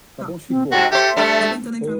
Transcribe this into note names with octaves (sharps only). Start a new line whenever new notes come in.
C4
G#2 C3 F#4 G5
G4 A4 C5 E5
G3 A3 D4 A4